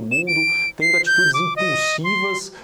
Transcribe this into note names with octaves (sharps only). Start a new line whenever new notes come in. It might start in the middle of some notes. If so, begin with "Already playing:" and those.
E7
D7
C7
G6
D6
D#5
C6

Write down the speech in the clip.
mundo, tendo atitudes impulsivas